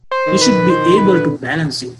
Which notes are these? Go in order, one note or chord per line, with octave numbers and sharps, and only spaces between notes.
C5
D#3
B4
D3
D#3 C5
B4
D3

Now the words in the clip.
you should be able to balance it.